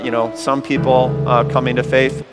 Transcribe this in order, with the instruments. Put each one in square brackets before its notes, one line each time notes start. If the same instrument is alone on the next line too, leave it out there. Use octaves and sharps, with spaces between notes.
[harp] E4
D2 C#3 E3 G#3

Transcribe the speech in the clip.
you know, some people uh, coming to faith,